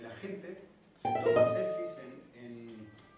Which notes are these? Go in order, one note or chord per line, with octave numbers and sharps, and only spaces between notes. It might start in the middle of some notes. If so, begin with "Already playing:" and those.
G5
E5
A#4
D#5
D#5